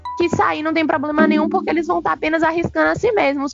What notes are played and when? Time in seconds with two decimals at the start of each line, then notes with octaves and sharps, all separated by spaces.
0.05 B5
1.18 G#3 A3 D4 E4 F#4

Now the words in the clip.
que sair não tem problema nenhum, porque eles vão estar apenas arriscando a si mesmos,